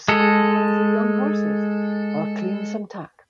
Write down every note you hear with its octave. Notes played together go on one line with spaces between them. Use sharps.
G#3 A4